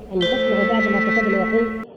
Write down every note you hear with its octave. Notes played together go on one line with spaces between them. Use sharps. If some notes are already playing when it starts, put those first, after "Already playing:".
A3 C5 B6 G7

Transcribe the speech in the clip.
أن تسمعوا بعض ما كتبنا. وقل